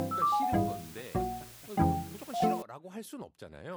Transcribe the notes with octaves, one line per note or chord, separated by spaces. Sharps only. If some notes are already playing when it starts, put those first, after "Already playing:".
Already playing: G2 E3 C4 F4
E6
D6
G#5
F#5
A1 G2 E3 G#3 F5
A#1 A#2 F#3 F#5
F2 C#3 E3 G#3 G5
F5
F3 A3 F#5